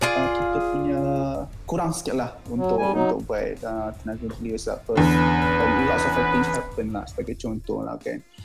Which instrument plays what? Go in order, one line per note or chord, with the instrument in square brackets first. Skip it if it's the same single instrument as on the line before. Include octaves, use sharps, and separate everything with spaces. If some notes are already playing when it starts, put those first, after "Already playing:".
[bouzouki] F4 G#4 D5
[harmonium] F#3
G3 G#5
F#3 D#4
[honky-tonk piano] E2 D3 [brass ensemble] B3 C#4 B4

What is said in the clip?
uh, kita punya kurang sikit lah untuk untuk buat uh, tenaga nuklear sebab first uh, lots of things happen lah sebagai contoh lah kan.